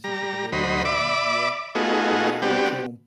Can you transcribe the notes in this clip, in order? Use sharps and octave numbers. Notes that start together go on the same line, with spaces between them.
G3 A#5
D2 F#3 C5 D#5 B5
D5 E5 B5 D6
A3 B3 D#4 F4 F#4 G#4
G3 B3 C4 D4 F#4 G4